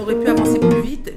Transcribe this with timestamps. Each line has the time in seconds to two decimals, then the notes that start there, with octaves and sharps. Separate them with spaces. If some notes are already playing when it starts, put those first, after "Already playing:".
0.09 A#3
0.27 D#4
0.37 A#2
0.45 B2 A#3
0.62 F3 A#3
0.71 D#3